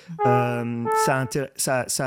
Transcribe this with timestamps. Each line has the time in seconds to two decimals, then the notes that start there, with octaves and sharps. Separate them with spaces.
0.19 G#4
0.85 A4